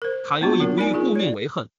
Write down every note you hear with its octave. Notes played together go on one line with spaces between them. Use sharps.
A#4 C5
A#3 B3 D4 F4 F#4
F#3 A#4
D#4 A#4 D5 G#5
F4 G#4 A#4
C#5 D5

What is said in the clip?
侃有以不遇，故命为恨。